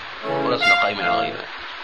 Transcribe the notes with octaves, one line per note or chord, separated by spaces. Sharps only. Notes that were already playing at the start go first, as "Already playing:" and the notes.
C#3 E3 A3 C#4
F5
A2 E3 A3 F5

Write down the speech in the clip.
ولسنا قائمين على غيرنا.